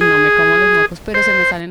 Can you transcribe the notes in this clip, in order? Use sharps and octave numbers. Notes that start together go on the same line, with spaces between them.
G#4
C5